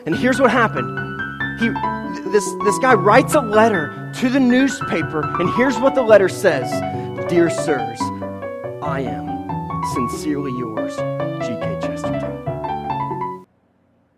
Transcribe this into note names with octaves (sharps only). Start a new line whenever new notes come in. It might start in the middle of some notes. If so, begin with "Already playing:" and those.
Already playing: B3
C#2 F#6
C#2 F#6
F#6
C#3 E6
G3 E6
C#2 F#6
C#2 G6
C#2 A6
C#2 G6
A5
A3 B5
D4
F#3
F#3
C#6
E3 B5
C#3 C#6
E2 C#6
C#4 E6
A2 F#6
G3 A6
C#3
C#3
G3
A6
C#4 G6
F#6
D2 E6
D2 F#6
D2 E6
D6
D2 C#6
B5
B3 A5
A5
D4 F#5
E5
B2
B2
D3 E5
F#5
G2 E5
F#5
B2
B2 C#5
D5
G3 E5
E5
D3 D5
F#5
B3 G5
G2 B5
B3 D5
B3 C#5
B2 D5
E2 E5
D4 F#5
F#2 G5
E2 A5
E2 C#6
B5
D2 C#6
F#3
C#3
E3
C#4 D5
C#3 C#5
E3 D5
B3 E5
E2 C#5
D4 D5
C#2 D5
E5
B3 D5
D2 E5
A5
A3 G5
G5
C#3 A5
B5
F#3 A5
B5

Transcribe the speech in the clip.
And here's what happened. He, this, this guy writes a letter to the newspaper, and here's what the letter says Dear sirs, I am sincerely yours, G.K. Chesterton.